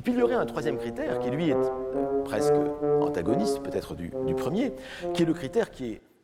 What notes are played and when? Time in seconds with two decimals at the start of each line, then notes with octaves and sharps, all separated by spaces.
0.17 A#2
0.61 A#2
1.06 B2
1.49 C3
1.94 C#3
2.38 D3
2.81 D3
3.26 C#3
4.13 C3
5.02 F3